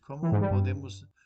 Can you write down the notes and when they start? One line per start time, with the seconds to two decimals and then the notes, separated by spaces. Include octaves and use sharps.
0.23 E3
0.32 G#2
0.41 G3
0.51 G2